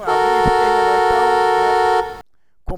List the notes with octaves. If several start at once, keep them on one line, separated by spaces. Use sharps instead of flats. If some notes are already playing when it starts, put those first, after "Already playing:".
F#4 A4 A#4